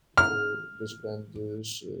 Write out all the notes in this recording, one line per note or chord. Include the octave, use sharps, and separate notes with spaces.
F6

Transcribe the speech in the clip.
de, das grandes